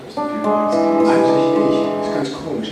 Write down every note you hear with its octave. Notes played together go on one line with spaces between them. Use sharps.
D4
G#3
E3
E3
D4
G#3
E3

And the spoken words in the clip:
Hast du viel Comics gelesen? Eigentlich nicht. Das ist ganz komisch.